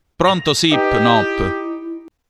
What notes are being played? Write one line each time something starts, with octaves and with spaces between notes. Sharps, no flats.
A#6 F7
D#4 G4 B4
E4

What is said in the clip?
Pronto, Sip, Nop?